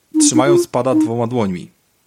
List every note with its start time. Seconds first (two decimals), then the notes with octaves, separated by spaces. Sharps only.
0.14 D#4
0.22 D4
0.34 D#4
0.46 F4
0.93 D#4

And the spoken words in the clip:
trzymając pada dwoma dłońmi.